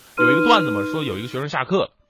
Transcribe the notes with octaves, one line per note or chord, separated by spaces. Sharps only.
D#4 B4 C6 F6 D#7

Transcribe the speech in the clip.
有一个段子嘛，说有一个学生下课，